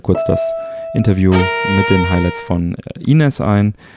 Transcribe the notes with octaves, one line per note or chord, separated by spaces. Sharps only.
E5
A#4